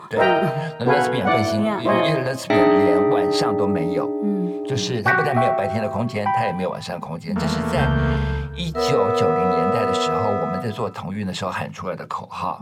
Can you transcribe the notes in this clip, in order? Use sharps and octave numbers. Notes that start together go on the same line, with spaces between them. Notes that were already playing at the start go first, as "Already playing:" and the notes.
A#4 D#5 E5 G5 A#5
B3 F#4 A4 B4 F5 G#5
E4 D5 F#5
E4 C5 C#5 D#5 G#5
D4 D#4 G#4 D5 E5 G5
F#4 G4
E5 G5 C#6
G5 B5
E2 A3 A#3
C#2 A4 G6
B3 A#4 C#5 E5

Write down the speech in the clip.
对，那 lesbian 更辛苦，因为 lesbian 连晚上都没有。嗯，就是他不但没有白天的空间，他也没有晚上的空间。这是在一九九零年代的时候，我们在做同运的时候喊出来的口号。